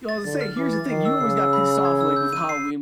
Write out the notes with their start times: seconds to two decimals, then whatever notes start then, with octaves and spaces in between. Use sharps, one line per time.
0.09 A6
0.24 D3 A6
0.41 F6
0.57 E3 D6
0.73 A6
0.89 D#3 C7
1.05 E6
1.20 C#3 C7
1.37 E6
1.53 B5
1.68 E6
1.85 G#6
2.01 E6
2.16 G6
2.33 D#7
2.49 C7